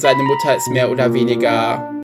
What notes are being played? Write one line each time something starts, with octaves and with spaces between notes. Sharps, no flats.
B5
A#5
B2
A#2
A#2
D4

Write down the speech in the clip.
seine Mutter ist mehr oder weniger,